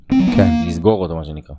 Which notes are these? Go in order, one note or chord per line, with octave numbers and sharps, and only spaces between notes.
C4
F#3
B3
A#3